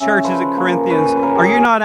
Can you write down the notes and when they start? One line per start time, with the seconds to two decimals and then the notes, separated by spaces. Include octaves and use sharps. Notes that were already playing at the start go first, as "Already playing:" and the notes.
Already playing: C#3 C#4 E5
0.24 F3 B4
0.57 A#3
0.90 C#4 B4
1.17 B4
1.23 C#3 A#4
1.35 G4
1.46 G#4